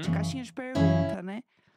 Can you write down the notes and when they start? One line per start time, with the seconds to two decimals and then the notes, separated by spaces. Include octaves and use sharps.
0.03 F#2 C#3 E3
0.75 F#2 C#3 E3 C#4 E4